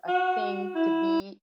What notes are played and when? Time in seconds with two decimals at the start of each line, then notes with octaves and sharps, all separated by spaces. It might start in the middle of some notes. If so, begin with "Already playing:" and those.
0.07 F#4
0.75 E4